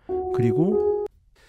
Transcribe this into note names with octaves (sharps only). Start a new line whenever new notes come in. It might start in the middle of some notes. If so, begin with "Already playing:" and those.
F#4
G#4